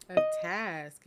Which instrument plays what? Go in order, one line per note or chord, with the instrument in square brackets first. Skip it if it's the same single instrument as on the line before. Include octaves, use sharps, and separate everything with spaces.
[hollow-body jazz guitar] D#5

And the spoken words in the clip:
a task.